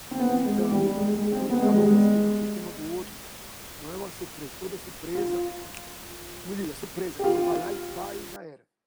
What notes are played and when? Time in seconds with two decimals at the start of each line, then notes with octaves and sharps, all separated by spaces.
0.11 C4
0.20 B3
0.45 G#3
0.71 G3
0.97 G#3
1.15 G#3
1.32 C4
1.50 B3
1.62 G#3
1.74 G3
1.86 G#3
5.15 F4
7.19 G4
7.24 F4